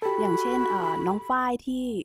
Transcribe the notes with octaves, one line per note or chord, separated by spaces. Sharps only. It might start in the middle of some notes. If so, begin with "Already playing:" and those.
F#4 G4 A4 B5